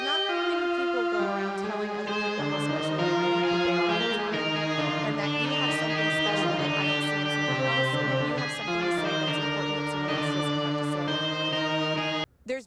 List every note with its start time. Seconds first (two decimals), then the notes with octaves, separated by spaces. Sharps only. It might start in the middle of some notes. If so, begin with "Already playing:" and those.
Already playing: G4 D#5
0.29 F4
1.19 G3
1.64 G#3
2.08 G#3 C5
2.39 D3
2.69 D#3
2.98 F3 A#4
3.43 G#4
3.88 G#3 G4
4.00 A#3
4.12 G#3
4.33 D#3 A#4
4.56 G#4
4.78 D3 F4
4.89 D#3
4.99 D3
5.23 D4
5.46 D#4
5.68 D#3 G4
5.90 G#4
5.98 G4
6.13 D#3
6.26 G#3 F4
6.34 G3
6.42 F3
6.50 D#3
6.58 D3 D#4
6.81 G4
7.03 G4
7.26 G4
7.48 C3
7.92 D3
8.07 C3
8.20 D3
8.38 G#4
8.61 G#4
8.67 F3
8.83 D5
8.97 D#3
9.06 C5
9.27 D3 A#4
10.08 D#3 D#5
10.17 D3 D5
11.07 D#3 C5
11.52 D#3 A#4
11.97 D#3 G#4